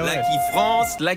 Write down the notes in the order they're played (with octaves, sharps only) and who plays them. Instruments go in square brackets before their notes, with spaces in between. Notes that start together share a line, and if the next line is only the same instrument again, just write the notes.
[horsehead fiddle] F5
F5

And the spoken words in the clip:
ouais. La qui France, la